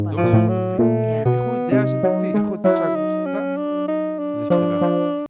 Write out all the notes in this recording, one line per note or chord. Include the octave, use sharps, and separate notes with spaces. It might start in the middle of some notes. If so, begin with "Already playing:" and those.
Already playing: G#2
F3
A#2
A2
F#3
A#2 A3
B2 B3
C3 D#4
F#3
G#3
F#3 E4
D#4
C#4
D4
D#4
D4
F3 D4
F3